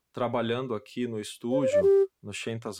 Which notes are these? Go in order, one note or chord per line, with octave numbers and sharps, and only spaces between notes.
C5
C5
D5
G4